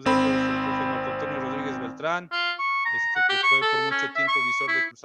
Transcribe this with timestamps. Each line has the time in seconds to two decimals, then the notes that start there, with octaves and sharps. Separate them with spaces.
0.05 G#1 C4 B5
2.32 F4
2.59 C#6
2.85 A#5
3.15 F#5
3.29 G4
3.43 C#6
3.62 A4
3.91 C#4
4.15 E5
4.28 C#6
4.68 E4